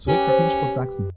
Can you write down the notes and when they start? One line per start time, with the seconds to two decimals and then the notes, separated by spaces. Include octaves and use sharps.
0.08 C#4 G4 B4
0.28 C5